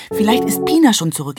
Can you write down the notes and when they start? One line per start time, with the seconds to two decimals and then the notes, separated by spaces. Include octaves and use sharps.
0.11 F#2 A4
0.28 F#4
0.36 C#3 F#3
0.45 A4
0.62 F#4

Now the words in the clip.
Vielleicht ist Pina schon zurück.